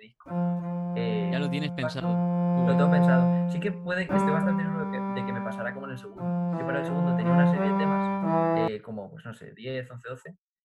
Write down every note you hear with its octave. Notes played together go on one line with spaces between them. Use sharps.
F3
F3
F3
G3
G3
F3
E3
F3
F3
G3
E3